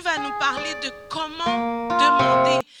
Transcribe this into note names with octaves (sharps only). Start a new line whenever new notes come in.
G#4
D5
A#3
F4
C3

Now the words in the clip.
va nous parler de comment demander.